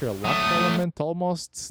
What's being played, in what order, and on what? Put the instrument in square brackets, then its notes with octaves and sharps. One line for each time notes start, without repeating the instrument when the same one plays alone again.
[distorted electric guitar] F#3 A3 [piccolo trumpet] D#6